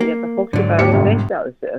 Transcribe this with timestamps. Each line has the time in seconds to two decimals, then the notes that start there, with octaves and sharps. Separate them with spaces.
0.01 A#3
0.53 G#2 D3 F#3 D5
0.78 D#2 G4 C#7
0.92 G1 G2 C3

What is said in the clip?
Ég held að fólk sé bara alveg þreytt á þessu.